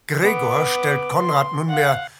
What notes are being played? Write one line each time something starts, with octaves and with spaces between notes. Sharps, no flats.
B3 D6
C6
F5 F#5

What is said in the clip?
Gregor stellt Konrad nunmehr